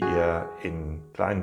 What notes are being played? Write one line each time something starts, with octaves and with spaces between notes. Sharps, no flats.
F#4 G#4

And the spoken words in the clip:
ihr in kleinen